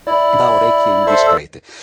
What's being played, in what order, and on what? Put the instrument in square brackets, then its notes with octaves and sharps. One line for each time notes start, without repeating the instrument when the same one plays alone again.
[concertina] E4 [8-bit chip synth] D5
[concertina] A4 C5 E5